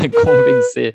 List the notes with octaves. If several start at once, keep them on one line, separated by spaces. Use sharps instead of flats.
A#4
B4